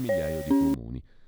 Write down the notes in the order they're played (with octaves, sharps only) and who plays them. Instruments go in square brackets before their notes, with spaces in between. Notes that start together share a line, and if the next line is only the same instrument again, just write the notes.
[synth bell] C#5
C#4